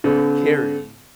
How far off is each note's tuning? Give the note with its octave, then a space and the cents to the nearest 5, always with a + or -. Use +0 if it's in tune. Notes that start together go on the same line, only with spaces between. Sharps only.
D3 -40 C4 -45